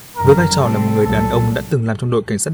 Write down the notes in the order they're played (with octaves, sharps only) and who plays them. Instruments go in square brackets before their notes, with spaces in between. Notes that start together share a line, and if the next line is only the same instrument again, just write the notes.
[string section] G1 F#2 D#3 F#3 [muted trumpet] A#4
[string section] C3 G3 C4 [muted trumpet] A4
[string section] C2 A#2 F#3 [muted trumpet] A4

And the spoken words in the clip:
với vai trò là một người đàn ông đã từng làm trong đội cảnh sát